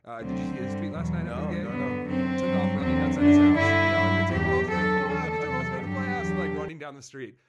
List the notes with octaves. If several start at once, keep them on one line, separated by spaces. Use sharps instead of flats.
D2 D3 F#3 C4
G2 D3 G3
E2 B2 F#3
E2 D3 G3
G2 D3 F#3 B3
F#2 F#3 C4
G2 F#3
E2 D3 F#3 C4
F#2 D3 F#3 D4
G2 D3 G3 E4
G2 F#3
E2 B2 F#3 G4
E2 D3 F#3 A4
E2 D3 F#3 A4
E2 C3 F#3
G2 D3 F#3 G4
E2 D3 F#3